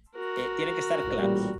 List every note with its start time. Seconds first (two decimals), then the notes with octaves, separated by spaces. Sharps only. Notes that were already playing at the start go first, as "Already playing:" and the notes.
0.15 F#4 A#4
1.19 A1 A#2 G3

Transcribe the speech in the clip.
Eh, tienen que estar claros,